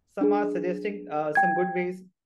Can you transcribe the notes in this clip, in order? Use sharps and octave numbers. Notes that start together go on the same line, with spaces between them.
D4 G#4
G5 G#6